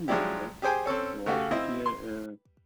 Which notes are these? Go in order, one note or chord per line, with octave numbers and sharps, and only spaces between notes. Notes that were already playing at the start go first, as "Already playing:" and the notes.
F3 F#3 G#3 D4 E4 G4
G4 G#4 C5 G5 G#5
C4 C#4 A4 C#5
C#3 A3 F#4 G4
C4 E4 D#5
C6